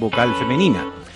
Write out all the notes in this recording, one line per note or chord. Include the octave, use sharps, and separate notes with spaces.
C#4 A4 B4